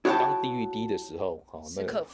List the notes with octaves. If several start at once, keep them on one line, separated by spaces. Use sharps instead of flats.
E4 F#4 C#5 F5 G5 A5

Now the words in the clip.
当利率低的时候，哦，那个